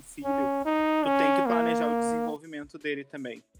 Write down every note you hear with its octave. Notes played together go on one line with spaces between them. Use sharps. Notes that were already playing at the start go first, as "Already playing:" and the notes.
C#4
D#4
C#4
A#3